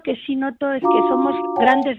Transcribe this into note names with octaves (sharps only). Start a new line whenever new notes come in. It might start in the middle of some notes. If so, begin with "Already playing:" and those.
D4 F4 F#4 F5 A#5 D6
C#5 F#5 G5 A5